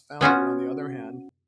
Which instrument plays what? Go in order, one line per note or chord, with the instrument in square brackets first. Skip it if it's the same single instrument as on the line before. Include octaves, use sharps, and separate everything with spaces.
[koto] B3 C#4 F4 F#4